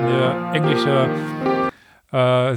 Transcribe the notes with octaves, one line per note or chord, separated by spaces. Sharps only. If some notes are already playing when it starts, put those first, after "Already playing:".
Already playing: A#2 A#3 F4
F3
A#3 G4
D#3
C4 G4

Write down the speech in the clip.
eine englische äh,